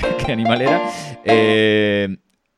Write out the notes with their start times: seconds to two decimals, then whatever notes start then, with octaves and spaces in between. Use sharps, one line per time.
0.03 A#3 D4 F4 C5
0.24 G5
0.45 F5
0.56 G5
0.66 A#3 D4 F4 F5
1.29 A#3 D4 F4 F5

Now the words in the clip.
qué, qué animal era, eh,